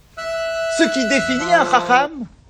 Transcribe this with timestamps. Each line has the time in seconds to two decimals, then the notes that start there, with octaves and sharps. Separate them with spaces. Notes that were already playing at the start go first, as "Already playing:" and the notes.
0.18 E5 E6 F#6
1.39 F3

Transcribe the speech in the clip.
Ce qui définit un chacham,